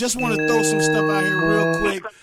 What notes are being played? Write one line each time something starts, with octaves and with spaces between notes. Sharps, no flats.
D#3 E7
G#6
E7
G#6
C#6
G#6
E3 C#6
D#7